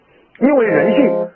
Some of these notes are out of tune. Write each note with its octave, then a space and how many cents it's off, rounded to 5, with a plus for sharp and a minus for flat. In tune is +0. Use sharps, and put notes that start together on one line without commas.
F3 -5 G#3 +0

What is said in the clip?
因为人性